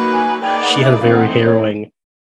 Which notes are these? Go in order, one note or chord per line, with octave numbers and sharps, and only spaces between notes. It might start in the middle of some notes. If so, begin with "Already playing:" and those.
Already playing: F#3 A#3 D#4 F#4 B4
G#5
A#3 D#4 G#4 B4 D5 G5
F#5
E5
E3 A3 C4 D#4 F5
F#5
C#5